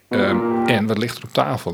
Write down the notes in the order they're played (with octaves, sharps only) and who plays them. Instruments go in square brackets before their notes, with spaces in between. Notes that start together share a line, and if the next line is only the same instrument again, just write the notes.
[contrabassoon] B2 [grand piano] B4
[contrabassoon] A#2
[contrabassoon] A#2 [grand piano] A#4
[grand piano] A#4
G4
A#4